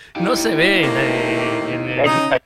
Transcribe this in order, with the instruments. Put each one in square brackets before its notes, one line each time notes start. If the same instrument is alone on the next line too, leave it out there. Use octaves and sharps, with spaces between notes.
[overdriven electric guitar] D#4 G4 [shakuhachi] E4
[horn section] C3 A3 A#3
[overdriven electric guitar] C#3 [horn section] D#4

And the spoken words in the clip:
No se ve de- en el...